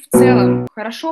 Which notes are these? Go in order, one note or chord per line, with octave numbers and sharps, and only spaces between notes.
B1 B2 F#3 B3